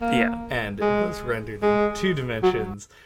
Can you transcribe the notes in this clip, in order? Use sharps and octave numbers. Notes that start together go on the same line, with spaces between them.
A#3
G#3
G#3
F#3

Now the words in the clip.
Yeah. and it was rendered in two dimensions